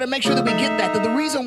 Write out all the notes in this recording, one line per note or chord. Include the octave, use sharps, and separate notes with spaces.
C#3 F3 A3 E6
D#4 A4 E5
E6